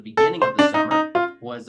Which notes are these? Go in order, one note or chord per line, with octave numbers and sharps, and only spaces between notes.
A4
C5
D4
D#4
D#4
F4